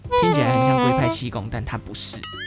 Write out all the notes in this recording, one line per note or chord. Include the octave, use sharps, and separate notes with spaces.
B4
A4
D4
C4
B3
C4
E4